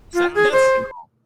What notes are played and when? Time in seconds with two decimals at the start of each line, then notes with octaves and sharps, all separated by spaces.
0.14 F4
0.35 G#4
0.52 C5